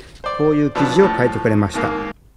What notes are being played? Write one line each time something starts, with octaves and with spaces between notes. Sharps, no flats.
C5 D5
D#2 F3 F#3 D4 B4
A2 F3
D#2 G#2 A#3